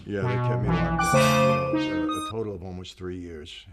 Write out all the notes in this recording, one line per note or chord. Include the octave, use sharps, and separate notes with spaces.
B2
A#1 E3
G5 D6 F#6
C#3 A3 C5 D6 D#7
D#4
D#6